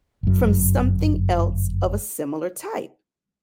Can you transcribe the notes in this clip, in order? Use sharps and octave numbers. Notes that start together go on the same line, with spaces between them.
G1 F#2